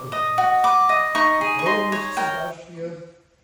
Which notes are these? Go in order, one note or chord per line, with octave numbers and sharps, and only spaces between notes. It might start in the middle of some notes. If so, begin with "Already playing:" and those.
Already playing: D6
D#5
F#4
B4 D6
D#5
D#4 C#6
G#4
C#6
D#4 C6
C#5
A#4 G5